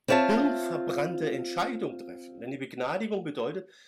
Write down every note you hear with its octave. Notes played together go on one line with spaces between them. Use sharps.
C4 E4 F4 C#5 E5 A5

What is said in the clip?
hirnverbrannte Entscheidung treffen. Denn die Begnadigung bedeutet,